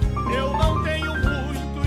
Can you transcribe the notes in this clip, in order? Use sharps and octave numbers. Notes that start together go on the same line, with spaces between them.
D6
A#2 G3 C6
A5
A#5
C6
D6
F6
G6
F6